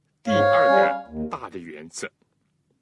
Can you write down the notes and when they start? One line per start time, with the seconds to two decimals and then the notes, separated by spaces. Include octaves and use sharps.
0.27 G#2 C#5 F5
0.68 G3 C#4
1.08 D#2